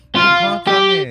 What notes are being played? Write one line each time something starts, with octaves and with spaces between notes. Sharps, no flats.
F4
G4